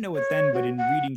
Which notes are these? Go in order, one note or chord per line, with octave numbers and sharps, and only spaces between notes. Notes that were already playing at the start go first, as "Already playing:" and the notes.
C#5
F#4
F#5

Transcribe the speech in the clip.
know it then, but in reading